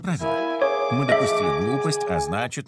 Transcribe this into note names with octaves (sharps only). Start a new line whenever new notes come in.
E4 A#4 E5 F5 G#5
G#4 C#5 D6
A3 G#4 D#5 E5
G#5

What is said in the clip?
правила. Мы допустили глупость, а значит,